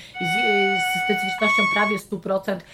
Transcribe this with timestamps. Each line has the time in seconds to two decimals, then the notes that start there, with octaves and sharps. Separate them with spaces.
0.19 F#5
1.41 C#6